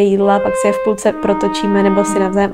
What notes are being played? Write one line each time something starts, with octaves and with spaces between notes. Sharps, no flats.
C5
D#4